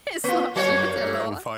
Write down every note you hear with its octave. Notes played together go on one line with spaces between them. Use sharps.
A#3 F4
F#3 A#3 C#5
A#2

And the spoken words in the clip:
Det är snart Du slut, är, jag du är on lovar.